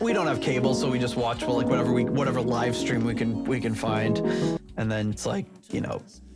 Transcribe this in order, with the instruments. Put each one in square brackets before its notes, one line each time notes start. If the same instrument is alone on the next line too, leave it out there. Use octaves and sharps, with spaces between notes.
[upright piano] D#4 F#4
C#4 E4
G#3 B3
G#3
F#3 A#3
D#4
C#4
B3
A#3
E3 G#3
F#3 A#3
F#3 A#3
E3 G#3
F#3 A#3
E4
D#4 F#4
C#4 E4
B3 D#4
A#3 C#4
A#3 C#4
E3 G#3
E3 G#3
F#3 A#3
E3 G#3